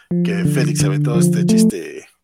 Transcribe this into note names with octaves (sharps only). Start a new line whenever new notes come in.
F3
D3
D3
F3
A3